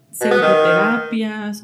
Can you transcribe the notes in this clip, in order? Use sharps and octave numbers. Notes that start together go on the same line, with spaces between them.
B2
B3
D#3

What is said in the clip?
pseudoterapias